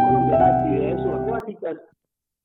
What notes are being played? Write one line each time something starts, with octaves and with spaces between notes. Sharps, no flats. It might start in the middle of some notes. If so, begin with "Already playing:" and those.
Already playing: B2 G3 G5
C2
E5
C2 F#5
G3